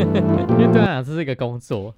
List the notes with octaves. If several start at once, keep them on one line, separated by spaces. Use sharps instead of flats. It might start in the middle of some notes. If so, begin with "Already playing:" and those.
Already playing: G2 E3 A3
E4
F4
A#2 F3 A3 G4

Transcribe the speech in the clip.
因为对他讲这是一个工作。